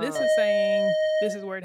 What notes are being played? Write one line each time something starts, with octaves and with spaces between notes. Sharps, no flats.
D#5